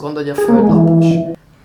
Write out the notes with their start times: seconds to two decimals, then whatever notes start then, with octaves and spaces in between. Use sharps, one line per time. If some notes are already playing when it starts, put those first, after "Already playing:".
0.38 G#4
0.48 A#3
0.59 G#3
0.69 E3